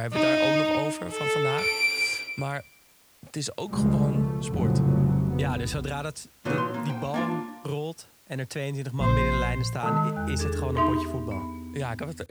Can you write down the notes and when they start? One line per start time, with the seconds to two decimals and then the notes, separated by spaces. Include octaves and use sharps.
0.13 D#4
1.11 A4
1.60 D7
3.70 C#2 B2 F3 G3 G#3
4.11 A3
4.50 F1 C#2 A2 C#3 F#3
5.32 B1 B3
6.45 A#2 E3 F#3 B3 D#4
6.58 C6
6.74 A#3
6.88 C5 G5
7.14 A#3 D4 F4
9.00 A#1 A#2 C5
9.83 D#3 G#3
10.16 E2 F#6
10.39 D4 G#4 A4
10.77 B3 D#4 G4 E5 C6
11.32 B3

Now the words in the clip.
hebben we het daar ook nog over van vandaag. Maar het is ook gewoon sport. ja dus zodra dat, dat die bal rolt en er 22 man binnen de lijnen staan, is het gewoon een potje voetbal. Ja, ik, had